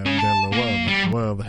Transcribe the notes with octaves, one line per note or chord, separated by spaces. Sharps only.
C#4 G#4
A5
A#3
G3